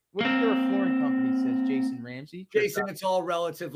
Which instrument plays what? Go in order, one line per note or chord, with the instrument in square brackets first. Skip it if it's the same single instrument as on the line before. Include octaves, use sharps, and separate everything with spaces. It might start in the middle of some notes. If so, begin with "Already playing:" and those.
[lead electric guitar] A#3 C4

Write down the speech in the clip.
What if they're a flooring company? Says Jason Ramsey. Jason, it's all relative.